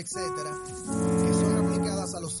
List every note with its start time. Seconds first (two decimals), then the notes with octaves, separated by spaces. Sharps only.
0.15 F#4
0.87 F2 A2 D3 C#4